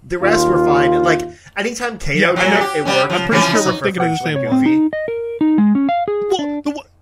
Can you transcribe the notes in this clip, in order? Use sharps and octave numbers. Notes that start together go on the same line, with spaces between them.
D#2 F4
A#2 F#3
G4
G3 B3 C#4
F3
E3 F3 C#4
D#4
F#5
C#5
C4
D#4
D#5
A#4
D#4
G#3
C#4
F5
G#4
D4